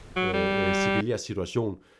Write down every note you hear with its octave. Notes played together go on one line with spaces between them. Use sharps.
F#3
G3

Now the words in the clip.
øh, øh Sevillas situation,